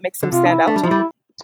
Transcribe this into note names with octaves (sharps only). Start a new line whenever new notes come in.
D3
C3 F4
D4
E4
A3 D4
G3
F3
G3 E4